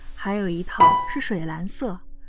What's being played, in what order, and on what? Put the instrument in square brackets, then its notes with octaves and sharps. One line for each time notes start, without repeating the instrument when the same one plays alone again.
[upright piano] B5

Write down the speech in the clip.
还有一套是水蓝色。